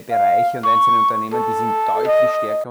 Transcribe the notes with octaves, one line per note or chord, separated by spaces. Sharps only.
F5
C#6
A4
D#5